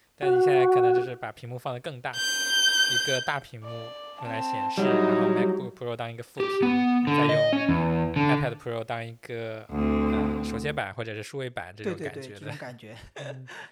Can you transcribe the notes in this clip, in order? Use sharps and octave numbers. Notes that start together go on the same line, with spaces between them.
F#4
G6
D5
C4 A5
F#3 G3 D#4 E4
G4
B3
D3
D#5
C#4
E2
D3
D2 C4